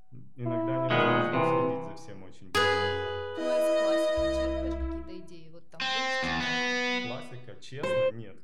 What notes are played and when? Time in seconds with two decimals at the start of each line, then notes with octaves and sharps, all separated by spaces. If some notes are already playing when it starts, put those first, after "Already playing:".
0.46 E4
0.90 A#2 D#3 G#3 B3
1.33 C3 E3
2.55 F#2 G#4 B4
3.37 E4 D#5
4.17 C2
5.81 C4
6.23 E2
6.40 B3
7.83 C5